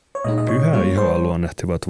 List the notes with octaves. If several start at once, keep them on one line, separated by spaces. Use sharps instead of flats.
C#5
A#2 G#3 D#4 D#5
D#5
C#5
G3 A#3 F4 C#5
C5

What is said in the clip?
Pyhää ihoa luonnehtivat